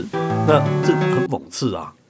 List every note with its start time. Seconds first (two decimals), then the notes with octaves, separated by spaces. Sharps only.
0.13 E3 G4
0.30 A2
0.48 D3
0.66 F#3
0.83 D#3
1.01 F#3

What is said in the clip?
嗯、那这个很讽刺啊！